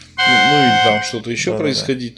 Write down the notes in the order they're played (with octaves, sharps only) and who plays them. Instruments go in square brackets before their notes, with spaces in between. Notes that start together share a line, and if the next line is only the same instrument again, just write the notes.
[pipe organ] C5 F#5 C6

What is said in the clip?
ну или там что-то еще да, происходить, да.